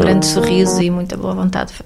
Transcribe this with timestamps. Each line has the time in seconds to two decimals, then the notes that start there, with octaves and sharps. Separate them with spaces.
0.09 D#3
0.37 A#3
0.66 F#3